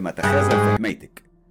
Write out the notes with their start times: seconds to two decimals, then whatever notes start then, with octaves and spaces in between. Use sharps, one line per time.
0.23 G2 G#4
0.51 G#2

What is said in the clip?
ما تخاذل في حمايتك.